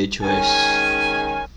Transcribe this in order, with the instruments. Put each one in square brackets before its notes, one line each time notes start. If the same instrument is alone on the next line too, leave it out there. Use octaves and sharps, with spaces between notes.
[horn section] D#3 G#3 C#4 G#5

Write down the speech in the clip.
hecho es...